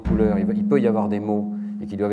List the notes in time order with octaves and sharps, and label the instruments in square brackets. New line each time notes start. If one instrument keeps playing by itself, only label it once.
[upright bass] F#3 G#3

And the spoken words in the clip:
couleurs, il peut y avoir des mots et qui doivent